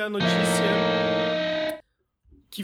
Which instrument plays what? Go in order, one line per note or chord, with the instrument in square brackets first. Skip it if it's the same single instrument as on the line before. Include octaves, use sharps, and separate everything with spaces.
[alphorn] A2 [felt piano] F3 E5 [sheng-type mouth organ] A#3 [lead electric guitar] D#4 E4